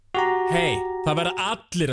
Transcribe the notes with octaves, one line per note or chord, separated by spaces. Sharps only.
F#4 G4 A#5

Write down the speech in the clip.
Hei, það verða allir